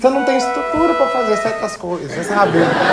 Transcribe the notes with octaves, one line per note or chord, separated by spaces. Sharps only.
B4 F#5
E5
B4 E5
D#5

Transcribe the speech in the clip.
Você não tem estrutura pra fazer certas coisas, sabe?